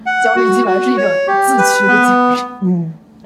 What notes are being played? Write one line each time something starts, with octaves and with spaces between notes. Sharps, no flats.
F#5
F#4
F#4
C#5
G4
B4
B3